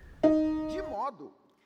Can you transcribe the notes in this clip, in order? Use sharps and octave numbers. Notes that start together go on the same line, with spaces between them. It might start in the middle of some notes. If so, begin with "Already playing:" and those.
D#4